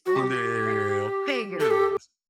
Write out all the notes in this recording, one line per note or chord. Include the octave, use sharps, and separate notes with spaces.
F#4
G4
A4
G4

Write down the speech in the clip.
Going back to Yeah. Vegas. It is.